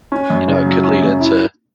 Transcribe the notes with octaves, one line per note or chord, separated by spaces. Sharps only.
C#4
F#2
C#3
F#3
C#4
F#2
E4